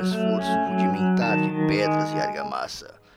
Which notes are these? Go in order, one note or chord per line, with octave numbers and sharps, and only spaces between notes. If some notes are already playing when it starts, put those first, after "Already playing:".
Already playing: F#3
A3
C#4
F#3
F#3
D#3 A5
D#3
G#3